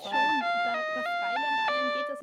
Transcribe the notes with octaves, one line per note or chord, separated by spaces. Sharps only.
A5
F5
D#5
F5
A5
D5